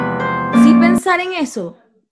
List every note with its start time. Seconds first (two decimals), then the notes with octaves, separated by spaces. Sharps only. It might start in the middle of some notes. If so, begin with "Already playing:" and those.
Already playing: E2 C3 F3 G#3 B3 B4
0.20 C5
0.52 G#2 F3 A#3 C#4 D5